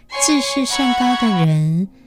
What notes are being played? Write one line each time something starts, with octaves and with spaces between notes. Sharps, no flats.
C#5 G#5 C6 C#6
F#5 A#5 B5 C#6 E6 G#6